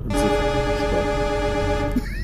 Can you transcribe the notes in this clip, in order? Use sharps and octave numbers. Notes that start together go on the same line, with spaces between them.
D4 G#4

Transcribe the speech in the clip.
und sicher. Stopp.